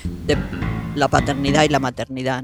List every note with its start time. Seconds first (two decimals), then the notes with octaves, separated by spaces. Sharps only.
0.05 F2
0.28 G2
0.33 F#1 F#2
0.52 F2
0.61 A1 A2
1.18 A#1 A#2
1.47 C2 C3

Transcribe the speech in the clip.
de la paternidad y la maternidad.